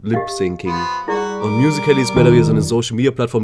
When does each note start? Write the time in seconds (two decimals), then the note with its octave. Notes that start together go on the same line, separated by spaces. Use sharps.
0.14 G4 D#5 F5
0.66 F3 B3
1.08 G3 E4 F#4 G#4 D5
1.39 A#4 D6
2.16 F1 D#3 F4